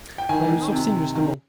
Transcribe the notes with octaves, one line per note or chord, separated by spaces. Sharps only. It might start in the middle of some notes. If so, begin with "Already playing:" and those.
G5
D#3 G#5
C3
D#3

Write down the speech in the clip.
Dans le sourcing, justement.